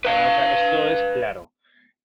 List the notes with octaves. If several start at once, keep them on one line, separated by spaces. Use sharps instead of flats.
B4 F5